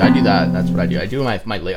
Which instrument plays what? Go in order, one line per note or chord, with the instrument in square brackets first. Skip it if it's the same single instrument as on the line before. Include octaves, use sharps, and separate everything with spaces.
[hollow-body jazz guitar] F2 C3 B3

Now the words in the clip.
I do that. That's what I do. I do my my leg.